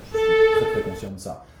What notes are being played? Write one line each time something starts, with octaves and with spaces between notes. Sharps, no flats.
A4